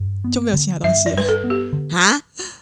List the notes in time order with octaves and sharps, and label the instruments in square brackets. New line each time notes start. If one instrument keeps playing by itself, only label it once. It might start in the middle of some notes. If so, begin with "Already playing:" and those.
Already playing: [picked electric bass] G2
B3
D3
[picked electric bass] G2 [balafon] E5
[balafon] D5
[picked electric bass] G2 [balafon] B4
[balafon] A4
[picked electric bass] B3
[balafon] G4
[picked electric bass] D3